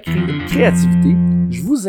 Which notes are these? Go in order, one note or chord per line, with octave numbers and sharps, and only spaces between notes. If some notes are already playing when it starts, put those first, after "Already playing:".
E2 E3
F2 F3
D3
F2 F3
F2 F3